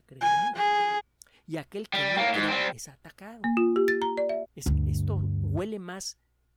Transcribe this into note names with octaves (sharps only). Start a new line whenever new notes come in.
G#5
G#4
G3
A2 A#3
G#2
G3 C4
A#3
F4
G4
A6
A#5
D5
E5
D2 G2